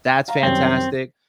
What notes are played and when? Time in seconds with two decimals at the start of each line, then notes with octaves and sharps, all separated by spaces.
0.28 F5 A#5
0.43 F#2 D#3 G3 C4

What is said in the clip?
That's fantastic.